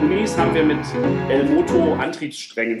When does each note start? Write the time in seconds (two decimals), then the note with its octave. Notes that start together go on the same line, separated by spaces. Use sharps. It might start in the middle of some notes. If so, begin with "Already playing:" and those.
Already playing: E2 C#3 E3 G#3 B3
0.38 C#2 B2 G#3
0.94 B3
1.03 E2 C#3 F#3 C#4
1.36 C#4
1.69 F#2 F#3 B3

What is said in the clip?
Unis haben wir mit El-Moto Antriebssträngen